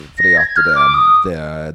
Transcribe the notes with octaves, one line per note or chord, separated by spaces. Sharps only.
A#6
G#6
F6
D6
D#6